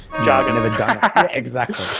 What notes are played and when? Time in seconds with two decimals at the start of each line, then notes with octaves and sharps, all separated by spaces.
0.13 D#4 C#5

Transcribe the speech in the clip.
know, never done it, yeah, exactly.